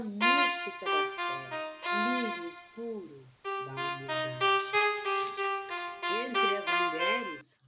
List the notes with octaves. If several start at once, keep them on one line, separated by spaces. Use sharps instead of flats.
F4
G4
F4
D#4
F4
G4
F4
D#4
G4
G#4
G4
G4
F4
F4
G4
F4
C5